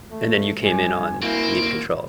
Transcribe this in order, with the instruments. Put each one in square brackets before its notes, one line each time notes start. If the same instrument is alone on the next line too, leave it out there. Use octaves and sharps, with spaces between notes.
[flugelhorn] A3
[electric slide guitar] G2 [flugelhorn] G#5
[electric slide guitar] A#3 F#4 [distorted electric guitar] C4 C5 [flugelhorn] E4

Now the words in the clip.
And then you came in on Need to Control.